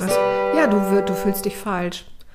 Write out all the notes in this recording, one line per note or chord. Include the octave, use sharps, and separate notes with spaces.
G3 G4 B4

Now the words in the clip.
Das, ja, du, du fühlst dich falsch.